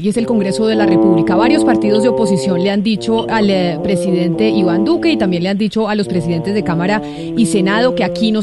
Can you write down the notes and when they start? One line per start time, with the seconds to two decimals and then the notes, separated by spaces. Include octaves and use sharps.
0.14 C3
0.70 A2
1.26 A2
1.82 C3
2.38 C3
2.95 A#2
3.50 D3
3.79 F3
4.07 E3
4.35 A2
4.91 A2
6.03 A#2
6.60 D3
7.16 E3
7.71 F3